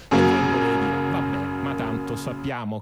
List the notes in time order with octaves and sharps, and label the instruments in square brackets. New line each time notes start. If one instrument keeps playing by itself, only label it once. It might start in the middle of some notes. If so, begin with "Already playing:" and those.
[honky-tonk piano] F#2 C#3 F#3 A#3